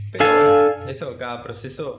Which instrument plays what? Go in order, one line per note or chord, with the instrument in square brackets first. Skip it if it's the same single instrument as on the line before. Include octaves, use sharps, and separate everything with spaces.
[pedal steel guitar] D4 A4 F5 G#5 A5